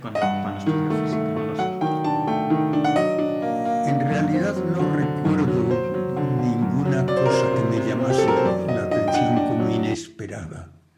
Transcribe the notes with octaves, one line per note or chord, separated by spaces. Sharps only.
D#5
G2 F#5
G2
D#3
A3
A3
A3
F#3 F#5
D#3 G5
D4 A5
A3 G5
D#3
D4
F#5
F#3 D#5
D4
A#3
A#3
D4
F#2
C4
F#3
D3
D3
F#2
F#3
F#3 C5
F#3
D3
D3
F#2
F#3
F#3 D5
C5
A#4
C3 C5
C3
C3
C4
G4
F#3 A4
A#4
C5
F#2 D5
F#3 D#5
D4 D#5
G5
D4 F#5
D4
F#3